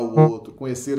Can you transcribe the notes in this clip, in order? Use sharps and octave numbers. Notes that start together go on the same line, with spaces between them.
D#3